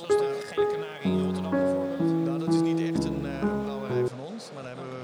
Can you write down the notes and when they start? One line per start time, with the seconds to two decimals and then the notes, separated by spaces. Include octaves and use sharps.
0.10 G#4
0.58 G#4
1.05 F#2
1.52 C#4
2.00 E3
2.47 E3
2.95 C#2
3.42 G#3
3.89 B2